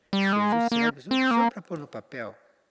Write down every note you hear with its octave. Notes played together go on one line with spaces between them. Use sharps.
G3
G#3
A#3
A#3
C4
A#3